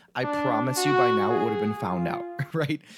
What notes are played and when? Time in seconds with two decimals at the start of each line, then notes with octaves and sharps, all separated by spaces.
0.23 D4
0.77 F#4
1.30 G#4
1.84 F4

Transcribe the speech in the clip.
I promise you by now it would have been found out, right?